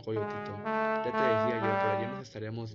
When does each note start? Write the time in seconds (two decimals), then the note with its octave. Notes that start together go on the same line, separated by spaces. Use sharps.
0.16 G#3
0.65 A3
1.14 A3
1.61 G3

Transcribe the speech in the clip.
coyotito. Ya te decía yo, por allí nos estaremos